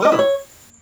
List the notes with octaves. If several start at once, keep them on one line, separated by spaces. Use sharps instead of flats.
D#5
E4
C#5